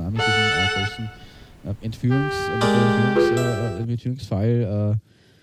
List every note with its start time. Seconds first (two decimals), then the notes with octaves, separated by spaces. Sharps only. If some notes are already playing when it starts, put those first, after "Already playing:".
0.17 A4 F#5
2.11 G4
2.61 G#3 A#4 D5
3.15 F4 G#4 B4
3.37 E5